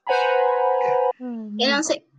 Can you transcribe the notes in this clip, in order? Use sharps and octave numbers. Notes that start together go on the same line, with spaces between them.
B4 C5 F#5 G#5 A#5 B5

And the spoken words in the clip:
Eu não sei.